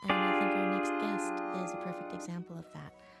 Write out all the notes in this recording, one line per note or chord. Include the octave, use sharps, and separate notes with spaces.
D4 F4 G4 G#4 D5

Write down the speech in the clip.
And I think our next guest is a perfect example of that.